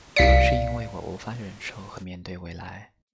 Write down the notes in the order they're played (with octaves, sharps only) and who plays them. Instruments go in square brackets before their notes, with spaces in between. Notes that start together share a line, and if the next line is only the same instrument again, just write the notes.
[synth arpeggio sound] C2 B6 C#7 [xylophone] D5 F5